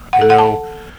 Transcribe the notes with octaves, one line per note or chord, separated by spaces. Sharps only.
F#5
A4
F#5
A5